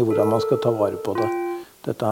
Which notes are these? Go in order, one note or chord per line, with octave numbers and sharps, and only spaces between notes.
A4 A#4
F4 G5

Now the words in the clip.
i hvordan man skal ta vare på det. dette